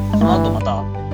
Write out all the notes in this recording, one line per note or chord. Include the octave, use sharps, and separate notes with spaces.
G#3
E3 A3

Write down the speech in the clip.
その後また